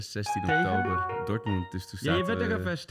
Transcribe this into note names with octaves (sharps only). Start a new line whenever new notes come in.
G#5
F#5
F#5
F#4
A#4
A#5
C#5